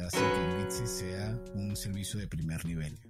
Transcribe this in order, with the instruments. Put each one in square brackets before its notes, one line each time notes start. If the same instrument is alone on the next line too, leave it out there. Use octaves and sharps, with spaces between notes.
[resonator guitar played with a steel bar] F#3 C#4 B4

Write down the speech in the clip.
hacen que Glitzy sea un servicio de primer nivel.